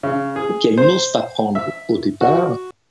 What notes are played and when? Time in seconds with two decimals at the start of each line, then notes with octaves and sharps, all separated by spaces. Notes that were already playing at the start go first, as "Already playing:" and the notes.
0.03 C#3
0.36 G#4
0.78 C5
1.55 E5
2.21 F#4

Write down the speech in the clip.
qu'elle n'ose pas prendre au départ,